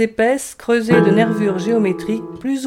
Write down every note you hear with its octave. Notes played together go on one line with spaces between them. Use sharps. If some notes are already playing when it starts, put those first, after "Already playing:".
E3 F3 G#4 A4 G6 G#6